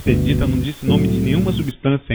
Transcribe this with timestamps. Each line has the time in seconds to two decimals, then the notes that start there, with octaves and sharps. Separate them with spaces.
0.06 G1 D2 B2
0.88 C2 A2 F#3 A3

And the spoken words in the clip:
ser dita, não disse nome de nenhuma substância